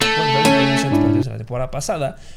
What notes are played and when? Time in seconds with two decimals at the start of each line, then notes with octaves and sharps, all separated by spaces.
0.01 A3 A4
0.45 C#4 G#5
0.91 G#2 D4 E4